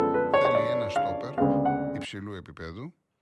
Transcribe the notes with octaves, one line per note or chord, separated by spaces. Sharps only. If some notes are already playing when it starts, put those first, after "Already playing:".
Already playing: F#2 F3 G#3 B3 A4
B4
C#5
C#5
D5
F5
D2 C#3 G#3 B3 F5
F#5